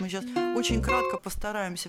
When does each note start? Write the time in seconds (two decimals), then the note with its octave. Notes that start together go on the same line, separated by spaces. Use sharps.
0.21 B3
0.36 F4
0.70 C2 C3
0.89 F#4 C5 C#6